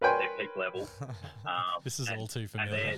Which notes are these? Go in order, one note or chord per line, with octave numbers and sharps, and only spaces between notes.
A#4 B4 C#5 G5 G#5 C6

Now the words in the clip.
their peak level. Um, This is and- all too familiar.